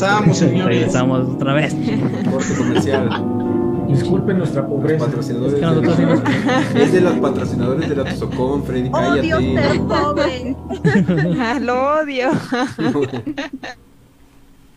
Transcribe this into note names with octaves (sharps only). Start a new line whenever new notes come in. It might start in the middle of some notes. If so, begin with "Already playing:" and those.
Already playing: C3
E3 G3 A#3 C#4
C3
E3 G3 A#3 C#4
F3
G#3 C#4
F3
G#3 C#4
D2
D3 F#3 B3 D#4
D2
D3 F#3 B3 D#4
A2
F#3 B3
A2
F#3 B3
G2
D#3 G#3
G2
D#3 G#3
A2
F#3 B3 D4 F4
A2
F#3 B3 D4 F4
C2
A#2 F3
C2
A#2 F3
E3
A3 C4 D#4
E3
A3 C4 D#4
C3
D#3 G3 A#3 C#4
C3
D#3 G3 A#3 C#4
C2
A#2 F#3 B3 D4
C2
A#2 F#3 B3 D4
A#2
G3 C4
A#2
G3 C4
B2
G3 A#3 D#4 F#4
B2
G3 A#3 D#4 F#4
F#2
D3 F3
F#2
D3 F3
C#2
C3 E3 G3 A#3
C#2
C3 E3 G3 A#3
C#3
F#3 B3
C#3
F#3 B3
E2
B2 G3
E2
B2 G3
D2